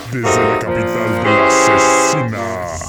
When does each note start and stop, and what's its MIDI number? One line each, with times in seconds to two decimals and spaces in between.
0.24 0.58 54
0.24 0.58 55
0.24 0.58 57
0.24 0.58 58
0.24 0.58 60
0.24 0.58 63
0.67 1.22 46
0.67 1.22 53
1.23 2.23 52
1.23 2.23 61
1.23 2.23 67
1.23 2.23 68
1.23 2.23 72
2.35 2.53 46